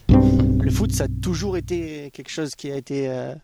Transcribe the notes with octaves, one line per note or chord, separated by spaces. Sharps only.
B1 G2 C4